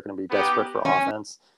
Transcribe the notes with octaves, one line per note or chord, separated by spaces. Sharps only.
B3 D#4 G4
C#4